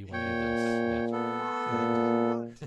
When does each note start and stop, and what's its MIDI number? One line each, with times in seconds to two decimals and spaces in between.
0.13 1.48 46
0.13 1.05 73
0.13 1.05 79
1.12 2.32 59
1.12 2.32 69
1.69 2.52 46